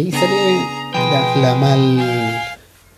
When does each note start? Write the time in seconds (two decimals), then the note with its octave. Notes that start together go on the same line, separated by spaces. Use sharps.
0.13 C#3 B3 D4 G#4 A#5
0.94 B2 F3 G#3 B4 G5
1.97 F5 G#5